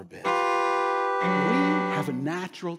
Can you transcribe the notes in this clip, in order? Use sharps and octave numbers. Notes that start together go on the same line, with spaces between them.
F4 G4 B4
F#3 D4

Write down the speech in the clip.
a bit. We have a natural